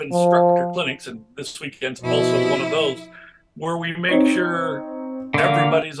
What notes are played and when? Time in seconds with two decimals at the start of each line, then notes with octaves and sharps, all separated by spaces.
0.12 F3
2.01 B2 F3 E4
4.09 C4 D#4 C#5
5.34 D3 A#3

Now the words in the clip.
instructor clinics. And this weekend's also one of those where we make sure everybody's